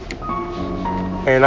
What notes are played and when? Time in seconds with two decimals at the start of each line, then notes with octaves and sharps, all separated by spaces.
0.22 D#6
0.29 F3 C#6
0.57 F#1
0.85 F#2 A#5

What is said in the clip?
And